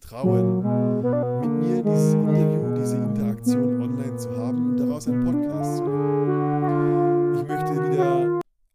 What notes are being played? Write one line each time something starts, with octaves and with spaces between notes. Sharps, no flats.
A#2 F#3
B2 G#3
B2 B3
D4
B3
D3 A#3
D#3 G#3
D#3
B2
A#2
A#2 B3
B2 B3
D4
D3
D#4
F4
D3 G#4
F#4
F#4
F4
D#3 F#4
F#4
F#4
F4